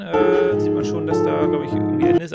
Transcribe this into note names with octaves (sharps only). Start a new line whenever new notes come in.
A4
F3 G#4
G#2
G#2
F3 A4
F3
G#2
E3 F4